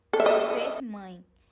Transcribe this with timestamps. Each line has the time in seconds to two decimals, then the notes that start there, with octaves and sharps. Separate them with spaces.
0.13 A4
0.20 E5
0.26 D#5